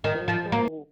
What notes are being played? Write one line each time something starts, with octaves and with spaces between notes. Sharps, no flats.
D#3
F3
A#3